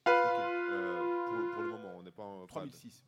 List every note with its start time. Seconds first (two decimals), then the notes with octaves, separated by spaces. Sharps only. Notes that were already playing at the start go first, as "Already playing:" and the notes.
0.06 F4 B4 F5